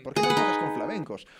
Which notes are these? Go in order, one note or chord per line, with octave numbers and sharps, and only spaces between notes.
G#4
F#5
B4
D#4